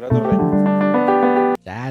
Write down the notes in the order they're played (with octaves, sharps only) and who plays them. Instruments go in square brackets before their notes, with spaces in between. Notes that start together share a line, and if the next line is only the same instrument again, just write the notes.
[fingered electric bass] B2 [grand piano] A3
[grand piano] G4
[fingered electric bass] G3
[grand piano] D3 [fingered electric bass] F3
[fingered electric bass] G3 [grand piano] D4
[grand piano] D4
D4
B3
G4
B3
G4